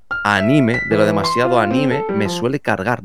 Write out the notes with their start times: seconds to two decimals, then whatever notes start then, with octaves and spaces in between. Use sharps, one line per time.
0.11 F6
0.37 E5
0.74 B6
0.91 E3
1.24 C6
1.44 F4
1.70 C4
1.91 A4
2.09 G3
2.25 F3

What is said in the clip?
anime, de lo demasiado anime, me suele cargar.